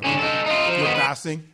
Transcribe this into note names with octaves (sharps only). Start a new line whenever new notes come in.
D3 C#4
D#4 A4
D#4 F4
F3
D#3 B3
B4